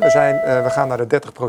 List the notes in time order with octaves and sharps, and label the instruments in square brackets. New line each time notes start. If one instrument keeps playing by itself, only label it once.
[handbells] E5